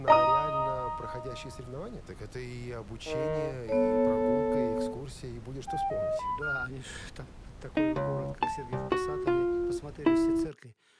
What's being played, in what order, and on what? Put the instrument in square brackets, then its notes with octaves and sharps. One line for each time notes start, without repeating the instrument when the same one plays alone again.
[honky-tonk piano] D#5 A#5 D#6
[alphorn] D#3
[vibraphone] B3 C#5 [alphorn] A4
[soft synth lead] G5
D#5
B5
F6
[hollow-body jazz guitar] D#4
C#2
A5
C2
F#4
F4
E4